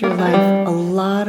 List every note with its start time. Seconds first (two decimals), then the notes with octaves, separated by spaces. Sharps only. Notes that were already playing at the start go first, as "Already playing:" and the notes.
0.04 A#3
0.11 A3
0.19 G#3
0.26 B3
0.34 G3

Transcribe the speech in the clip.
your life, a lot